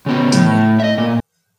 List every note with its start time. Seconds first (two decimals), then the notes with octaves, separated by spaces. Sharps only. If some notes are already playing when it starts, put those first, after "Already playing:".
0.06 C#3 B3
0.33 A2
0.80 D#5 E5
0.98 A#2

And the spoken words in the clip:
Dia.